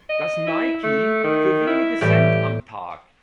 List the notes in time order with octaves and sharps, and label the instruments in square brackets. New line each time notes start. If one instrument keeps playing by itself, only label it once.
[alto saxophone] D#5
E4
A3
D#3
E4
[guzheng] A2 E3 G3 [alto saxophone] G4